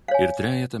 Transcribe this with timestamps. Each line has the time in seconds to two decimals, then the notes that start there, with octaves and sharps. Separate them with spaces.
0.08 F5
0.11 C#5
0.14 G#5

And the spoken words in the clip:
ir trejata